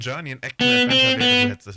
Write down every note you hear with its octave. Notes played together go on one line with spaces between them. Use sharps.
B3
C4
B3